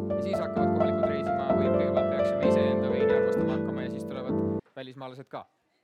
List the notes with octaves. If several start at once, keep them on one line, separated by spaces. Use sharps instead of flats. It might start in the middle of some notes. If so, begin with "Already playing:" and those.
Already playing: G2 F3 A3
D5
E5
G2 F3 A3 F5
E5
E5
F5
G2 F3 A3 E5
C5
D5
E5
D5
G2 F3 A3 C5
B4
A4
B4
G2 E3 A3
G2 E3 A3